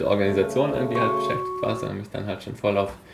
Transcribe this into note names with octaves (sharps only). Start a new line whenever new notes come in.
C#3 A3
F#4 C#6